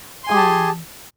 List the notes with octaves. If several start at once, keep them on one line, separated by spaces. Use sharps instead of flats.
G4 G#4 G#5 A5 C6